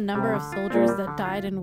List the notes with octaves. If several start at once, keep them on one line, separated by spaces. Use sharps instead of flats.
C3 G3
D3
F4
A#2 C4
G3
D3
F4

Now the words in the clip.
number of soldiers that died in